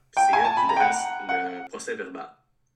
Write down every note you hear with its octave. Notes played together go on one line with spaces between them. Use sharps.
G5
G#5
A5
B5
A#5
G5
F#5
F#5